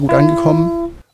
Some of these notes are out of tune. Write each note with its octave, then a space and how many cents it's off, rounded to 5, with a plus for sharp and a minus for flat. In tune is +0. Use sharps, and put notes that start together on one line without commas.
E4 +40